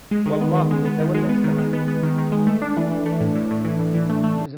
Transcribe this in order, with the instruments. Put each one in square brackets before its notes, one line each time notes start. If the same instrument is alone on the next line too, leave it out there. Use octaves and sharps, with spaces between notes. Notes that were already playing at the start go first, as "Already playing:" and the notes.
[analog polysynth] G#3
D#3
B3
D#3
G#3
B3
D#3
G#3
B3
D#3
G#3
B3
B3
D#3
D#3
G#3
A3
D4
E3
E3
A3
A2
A2
A2
E3
A2
E3
A3
A3